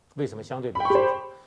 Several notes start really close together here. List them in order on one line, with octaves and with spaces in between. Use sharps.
B5 G5 C#6 G4 C5